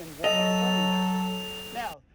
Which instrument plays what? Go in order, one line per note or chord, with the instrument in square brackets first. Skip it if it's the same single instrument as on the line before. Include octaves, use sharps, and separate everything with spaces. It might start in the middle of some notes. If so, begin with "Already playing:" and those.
[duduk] F#3 [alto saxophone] A4 [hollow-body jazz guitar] D#5 [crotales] F7